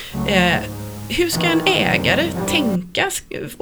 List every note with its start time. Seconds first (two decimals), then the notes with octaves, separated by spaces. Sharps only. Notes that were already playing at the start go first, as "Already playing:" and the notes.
0.13 C#2 C#3 F#3 A3
0.44 G#2
1.33 A#2 D#3 E3 B3
1.86 F1 C2 F#2 C3 D#3 G3
2.36 C2 G2 G3